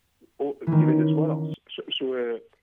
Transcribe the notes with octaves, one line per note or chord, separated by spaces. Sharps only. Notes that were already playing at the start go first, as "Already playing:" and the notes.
E3
D#3
C#4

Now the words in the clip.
oh, jy weet dit wat ons so, so uh,